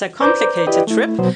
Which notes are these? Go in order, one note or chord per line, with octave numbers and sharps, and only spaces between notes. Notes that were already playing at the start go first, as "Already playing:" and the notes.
B4 C5 D5 A#5 D6 G6
E4 G4 B4 D5 D#5 G5
A3 E4
B2 F#3 B3 C5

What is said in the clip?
a complicated trip,